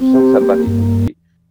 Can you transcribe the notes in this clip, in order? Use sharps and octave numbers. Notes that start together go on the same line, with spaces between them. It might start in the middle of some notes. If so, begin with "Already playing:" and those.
Already playing: C4
G4
A#3
G2